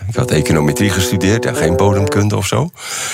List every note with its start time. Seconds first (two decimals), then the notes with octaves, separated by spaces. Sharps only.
0.15 B2
1.56 D3
1.63 C3
1.99 D3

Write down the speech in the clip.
Ik had econometrie gestudeerd, geen bodemkunde of zo.